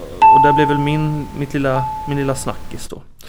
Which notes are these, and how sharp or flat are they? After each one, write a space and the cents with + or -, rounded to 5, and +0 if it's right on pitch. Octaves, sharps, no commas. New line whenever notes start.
A5 +5
A5 -25